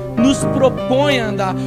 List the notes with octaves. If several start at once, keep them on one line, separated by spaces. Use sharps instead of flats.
G#1 D#5
G#2 D#3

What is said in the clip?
nos propõe a andar.